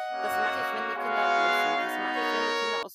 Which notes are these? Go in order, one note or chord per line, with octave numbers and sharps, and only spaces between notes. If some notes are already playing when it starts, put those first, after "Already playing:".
Already playing: D#5 F#5
A#3 C#4 F#4
G#3 B3 F#4 C#5 F5
B3 D#4 F#4
A#4 C#5